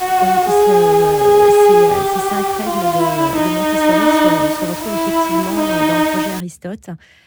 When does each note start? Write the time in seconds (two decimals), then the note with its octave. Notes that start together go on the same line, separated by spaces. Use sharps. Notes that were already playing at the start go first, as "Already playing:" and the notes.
Already playing: F#4
0.45 G#4
1.17 G#4
1.90 G4
2.64 F4
2.99 E4
3.37 D#4
4.82 E4
5.55 D#4